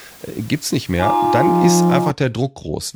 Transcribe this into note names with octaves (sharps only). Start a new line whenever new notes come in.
D#4 F4 G#5 D6
F3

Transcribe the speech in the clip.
äh, gibt's nicht mehr, dann ist einfach der Druck groß.